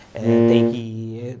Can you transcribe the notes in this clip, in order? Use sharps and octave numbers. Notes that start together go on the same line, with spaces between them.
A#2